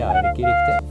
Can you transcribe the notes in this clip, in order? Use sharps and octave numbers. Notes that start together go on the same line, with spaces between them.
G#5
F#5
F5
F5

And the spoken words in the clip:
er ikke riktig,